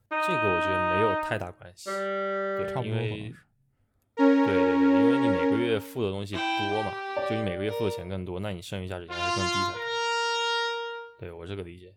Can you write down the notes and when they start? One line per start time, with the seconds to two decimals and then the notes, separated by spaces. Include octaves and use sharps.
0.12 D#4
1.87 G3
4.17 C#4 A#4
6.33 E4 G5
6.73 G4
7.17 D5
7.68 A#4
9.10 F4
9.74 A#4